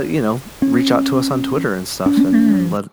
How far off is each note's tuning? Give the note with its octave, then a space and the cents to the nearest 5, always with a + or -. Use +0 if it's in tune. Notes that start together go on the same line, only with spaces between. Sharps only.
C#4 -30
C#4 +45